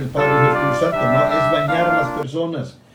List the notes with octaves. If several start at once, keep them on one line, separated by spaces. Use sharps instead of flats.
G3 D4 F4 A4
D5
G3 D4 G4 E5
E5
A#3 D4 F4 F5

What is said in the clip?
del Padre y del Espíritu Santo. No, es bañar a las personas